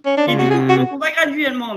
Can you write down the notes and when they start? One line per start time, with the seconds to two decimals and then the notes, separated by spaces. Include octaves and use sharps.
0.06 C#4
0.17 D4
0.28 F4
0.39 F#4
0.51 G#4
0.69 F#4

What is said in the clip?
Et du coup, Hmm. donc on va graduellement.